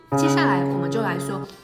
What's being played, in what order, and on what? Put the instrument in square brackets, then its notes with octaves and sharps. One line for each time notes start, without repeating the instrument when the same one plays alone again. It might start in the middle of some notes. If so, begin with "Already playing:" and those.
[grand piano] C#3